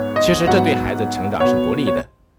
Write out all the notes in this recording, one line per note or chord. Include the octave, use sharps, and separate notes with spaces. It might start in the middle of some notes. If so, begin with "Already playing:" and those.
Already playing: G#2 G#3 B3 C#5
D#5
G#2 F#3 B3 F#5
B2 B3 C#5
C#5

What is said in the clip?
其实这对孩子成长是不利的。